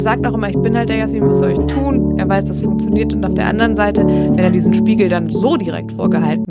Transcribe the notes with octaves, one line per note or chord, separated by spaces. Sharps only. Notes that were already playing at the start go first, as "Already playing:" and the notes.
Already playing: C#2 C#3 F#3
C#2
C#3 F#3
C#2
C#3 F#3
D2
D3 F#3 A3
D2
D3 F#3 A3
D2
D3 F#3 A3
D2
D3 F#3 A3
A2
F#3 A3
A2
F#3 A3
A2
F#3 A3